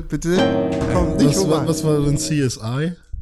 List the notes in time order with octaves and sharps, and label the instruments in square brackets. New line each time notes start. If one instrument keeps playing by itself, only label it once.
[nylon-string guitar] F#2 A2 D#3 C4 A#4 G5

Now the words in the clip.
Bitte kommt nicht was, vorbei. was war denn CSI?